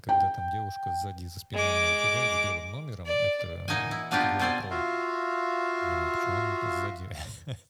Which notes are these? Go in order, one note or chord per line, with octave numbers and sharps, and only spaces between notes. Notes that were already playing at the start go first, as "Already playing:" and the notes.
G5
G#3 D6
D5
A#2 E3 D#4 D#5 F#5 G#5
E4
A#3 B3 D4 D#4 F4 G4
B2 C4 C5 D5 G#5
F4 F#4 E5 F5